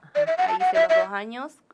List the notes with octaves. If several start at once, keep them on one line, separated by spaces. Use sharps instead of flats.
D5
E5
F#5
A5
F#5
E5
E5